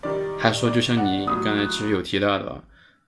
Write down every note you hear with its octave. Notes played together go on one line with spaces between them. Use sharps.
C3 D#3 G3 D5
D5
F#5
A2 F#3 D#6
F#6